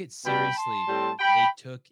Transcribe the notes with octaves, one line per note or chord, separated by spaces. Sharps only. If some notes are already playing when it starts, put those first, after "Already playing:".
B2 G3 D4 G5 B5
A5 C6
A2 G3 C4
G5 B5